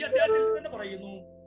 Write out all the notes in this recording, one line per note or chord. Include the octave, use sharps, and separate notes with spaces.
C5
E5
A4